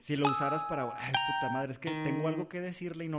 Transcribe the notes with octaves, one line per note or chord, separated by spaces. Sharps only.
G#5 D#6 E6
G5 A#5
D#3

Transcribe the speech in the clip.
Si lo usaras para, ay, puta madre, es que tengo algo que decirle y no